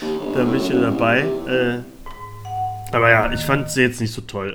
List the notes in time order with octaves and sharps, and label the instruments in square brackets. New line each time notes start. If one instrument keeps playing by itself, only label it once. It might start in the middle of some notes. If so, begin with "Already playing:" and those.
[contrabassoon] D#2
G1
D2
A2
F#2
F#1
C2
D#2
C3
E2
C2
[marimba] G#2
F#5
A#3
D#3